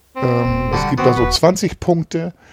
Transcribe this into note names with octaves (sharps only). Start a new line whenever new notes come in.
C4
E1 A#2
D3 G3 F#4
D3 F3 B3 C4 F#4
D#1 C#3 B4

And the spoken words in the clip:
ähm, es gibt da so 20 Punkte,